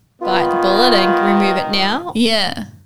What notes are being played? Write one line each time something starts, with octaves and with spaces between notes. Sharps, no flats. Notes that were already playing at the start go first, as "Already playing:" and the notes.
D#3 B3 F4